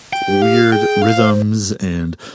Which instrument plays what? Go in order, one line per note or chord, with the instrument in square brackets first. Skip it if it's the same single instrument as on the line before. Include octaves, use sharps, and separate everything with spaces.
[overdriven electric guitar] G5
[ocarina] G4
[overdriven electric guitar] F5
[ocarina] G#4 [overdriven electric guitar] G5
[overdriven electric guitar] F5
[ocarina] C5